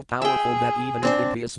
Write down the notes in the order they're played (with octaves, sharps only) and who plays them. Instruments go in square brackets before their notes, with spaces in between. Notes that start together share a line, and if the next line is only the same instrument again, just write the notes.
[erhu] G#4 [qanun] E5 G5
[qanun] C4 D4 C5